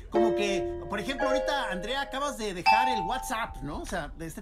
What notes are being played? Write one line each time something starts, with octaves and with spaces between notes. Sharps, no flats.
F4 D5 F5
C5 D#5 G#5 G#6
G5 A5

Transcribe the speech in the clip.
como que, por ejemplo, ahorita, Andrea, acabas de dejar el WhatsApp, ¿no? O sea, de este